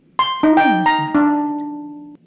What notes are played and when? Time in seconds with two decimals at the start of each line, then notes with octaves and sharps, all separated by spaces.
0.19 C6
0.43 D#4
0.57 G5
0.86 A#5
1.15 D4